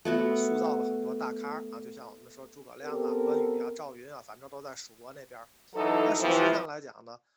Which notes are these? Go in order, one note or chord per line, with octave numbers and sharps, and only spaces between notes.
A3 B3 F#4
B3 C4 G4 A4 A#4
E3 F#3 D#4 A4
C3 E3 F3